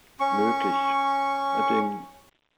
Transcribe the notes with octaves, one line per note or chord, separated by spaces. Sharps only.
C#4 C#6